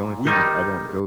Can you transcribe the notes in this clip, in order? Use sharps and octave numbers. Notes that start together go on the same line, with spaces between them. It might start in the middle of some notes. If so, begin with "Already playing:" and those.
Already playing: A#2
D#3 G3 A#3 D#4